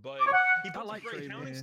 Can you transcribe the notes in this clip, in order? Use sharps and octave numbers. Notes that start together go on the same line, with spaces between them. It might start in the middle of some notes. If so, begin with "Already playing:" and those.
D6
C#5
F#5